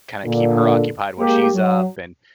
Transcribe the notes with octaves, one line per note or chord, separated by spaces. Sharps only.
A#2 D3
G#3 A#3 G4
F#3